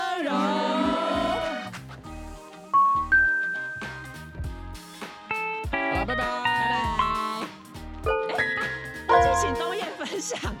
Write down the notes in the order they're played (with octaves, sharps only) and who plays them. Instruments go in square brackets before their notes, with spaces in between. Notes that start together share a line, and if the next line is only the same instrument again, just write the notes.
[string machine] G3 B3 C#4 D4
D#5 F#5
[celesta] C#6
G6
[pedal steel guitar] A4
C#4 E4 G4
D#5
A#5
C6 C#6 E6
[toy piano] A4 C5 A5
[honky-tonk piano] G#6 A#6 B6
[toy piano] F4 C5 F5 [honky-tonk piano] A#4 C6 G#6